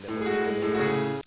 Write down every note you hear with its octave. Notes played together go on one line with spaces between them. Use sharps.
A2
G#4
G#3 F#4
G#3
A2
F#4
C#3 G#4